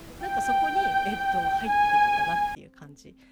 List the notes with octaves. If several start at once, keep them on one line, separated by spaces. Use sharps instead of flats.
G5
G#5